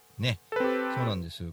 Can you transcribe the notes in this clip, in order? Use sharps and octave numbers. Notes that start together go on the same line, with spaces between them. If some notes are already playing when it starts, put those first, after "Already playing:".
C4 G4 A4 B4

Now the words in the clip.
ね。そうなんです。